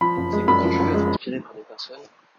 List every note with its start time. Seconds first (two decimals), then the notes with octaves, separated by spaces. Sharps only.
0.01 F3 B5
0.17 F#1
0.33 G#3
0.48 F#2 B5
0.63 F3
0.80 F#1
0.94 G#3